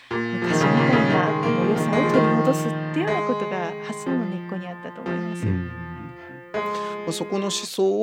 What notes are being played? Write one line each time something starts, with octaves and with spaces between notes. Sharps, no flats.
A#2
F3
D#3
C#3
A#2
C#3
D#3
G#3
A#3
F3
D#3
G#3
F3
D#3
F3
G#3
F3
F3
G#3